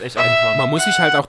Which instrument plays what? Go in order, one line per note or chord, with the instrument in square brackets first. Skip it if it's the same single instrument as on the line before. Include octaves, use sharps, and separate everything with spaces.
[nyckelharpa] E5
F#5